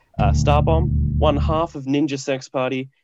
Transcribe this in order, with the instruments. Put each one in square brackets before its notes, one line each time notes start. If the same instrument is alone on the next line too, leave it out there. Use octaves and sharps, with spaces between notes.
[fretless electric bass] D#1 D2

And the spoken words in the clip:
uh, Starbomb, one half of Ninja Sex Party.